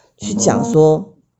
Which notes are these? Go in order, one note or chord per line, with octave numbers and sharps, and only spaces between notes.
G#2
A#3
A#3